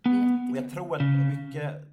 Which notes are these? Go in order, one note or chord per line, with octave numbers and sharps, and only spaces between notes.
B3
C#3